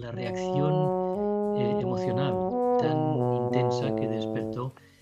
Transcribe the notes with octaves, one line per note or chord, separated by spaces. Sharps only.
F#3
G#3
F#3
B3
D#3
B2
B2
A2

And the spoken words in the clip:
reacción eh, emocional tan intensa que despertó